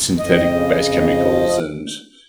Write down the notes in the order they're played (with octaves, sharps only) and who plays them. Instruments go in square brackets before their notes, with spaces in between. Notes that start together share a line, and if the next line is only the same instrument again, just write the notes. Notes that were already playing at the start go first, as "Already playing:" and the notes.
[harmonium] F2 D#5
C#3
F2
F3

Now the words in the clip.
synthetic based chemicals and